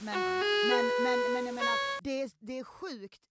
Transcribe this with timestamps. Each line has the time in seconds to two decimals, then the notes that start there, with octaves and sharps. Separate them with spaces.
0.12 F#4
0.41 G#4
0.72 B4
1.59 C#5